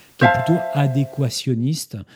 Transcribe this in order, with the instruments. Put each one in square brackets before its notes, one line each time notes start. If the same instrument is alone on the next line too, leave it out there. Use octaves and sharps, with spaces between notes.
[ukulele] C5 E5 F5 A5